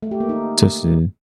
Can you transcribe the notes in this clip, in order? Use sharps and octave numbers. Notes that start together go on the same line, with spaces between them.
A3
G4
A#3
D#4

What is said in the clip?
这时，